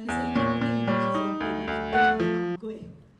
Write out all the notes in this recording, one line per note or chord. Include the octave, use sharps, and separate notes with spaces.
E2
A#2 C#5
A#2
G3 C#5
D#4
D2
D2
A3 F#5
F3